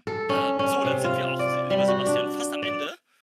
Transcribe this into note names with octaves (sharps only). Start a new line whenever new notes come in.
A4
C#4
C#4
C3
F4
D5
G3
F#4
D4
D5